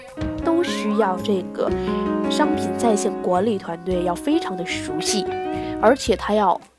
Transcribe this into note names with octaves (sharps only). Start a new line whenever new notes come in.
D#4
C#4
G#3
F#3
G#3
D#4
C#4
F#4
F#4
D#4
F#4
D#4
F#4
F#4
F#4
D#4
D#4